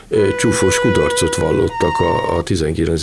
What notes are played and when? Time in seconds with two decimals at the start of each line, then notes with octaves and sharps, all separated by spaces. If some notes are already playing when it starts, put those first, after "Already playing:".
0.16 B4
1.72 A#5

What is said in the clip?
csúfos kudarcot vallottak a, a 19.